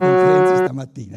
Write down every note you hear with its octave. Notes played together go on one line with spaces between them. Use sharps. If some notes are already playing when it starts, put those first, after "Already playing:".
Already playing: F#3